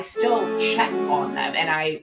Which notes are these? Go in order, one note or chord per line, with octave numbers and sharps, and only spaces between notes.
F3 A3 C#4 A4
G#3 C#4 F#4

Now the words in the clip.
still check on them and i